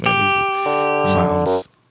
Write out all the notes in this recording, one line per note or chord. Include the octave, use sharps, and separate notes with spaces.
G4
D3
F#2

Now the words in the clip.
man, these are